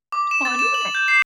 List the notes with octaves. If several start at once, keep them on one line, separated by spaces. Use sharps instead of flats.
D6
E7
A6
E7
F#7
G6
C7